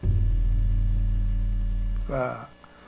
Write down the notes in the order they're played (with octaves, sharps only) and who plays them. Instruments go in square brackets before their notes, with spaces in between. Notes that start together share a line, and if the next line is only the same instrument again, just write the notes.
[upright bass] E1 G2